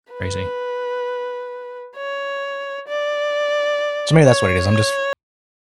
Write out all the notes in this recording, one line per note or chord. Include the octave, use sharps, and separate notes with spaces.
B4
C#5
D5
C#5
C#5